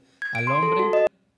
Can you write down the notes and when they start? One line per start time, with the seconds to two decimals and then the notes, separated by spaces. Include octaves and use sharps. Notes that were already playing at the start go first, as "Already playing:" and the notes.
0.22 G#6
0.35 D7
0.47 C6
0.63 A4
0.79 F#4
0.93 D#5